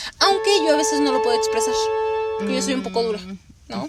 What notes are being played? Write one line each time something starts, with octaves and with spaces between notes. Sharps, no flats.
A4 C#5 A5